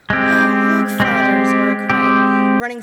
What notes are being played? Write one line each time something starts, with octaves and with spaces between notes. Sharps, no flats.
G#3 C4 G4
G#3 C4 G4
G#3 C4 G4